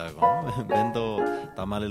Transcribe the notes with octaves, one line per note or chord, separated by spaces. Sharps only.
B4 D5 F5 B5
F#4 C#5 G#5
D4 F4 G#4